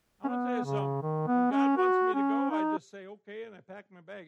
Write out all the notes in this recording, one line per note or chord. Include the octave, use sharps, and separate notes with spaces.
C#4
B3
C#3
D#3
B3
C#4
F#4
C#4
D#4